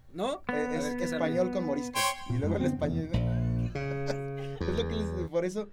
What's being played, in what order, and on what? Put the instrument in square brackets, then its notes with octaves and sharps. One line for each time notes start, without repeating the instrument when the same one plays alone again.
[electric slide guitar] B3
[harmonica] C5 C#5 G5
[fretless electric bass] A#2
F#2 G#3
D3 B3 C4
F1 E2
[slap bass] A#1
C#3
E2